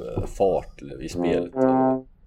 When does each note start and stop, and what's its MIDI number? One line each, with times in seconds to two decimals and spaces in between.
1.13 1.39 41
1.56 1.91 48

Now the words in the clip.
eh, fart i spelet och